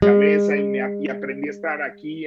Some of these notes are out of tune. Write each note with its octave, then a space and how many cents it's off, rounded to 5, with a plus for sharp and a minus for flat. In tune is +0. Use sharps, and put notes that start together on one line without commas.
G#3 -40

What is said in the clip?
cabeza y, me, y aprendí a estar aquí